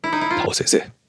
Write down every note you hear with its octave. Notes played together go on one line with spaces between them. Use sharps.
E4
D#4
E4
F4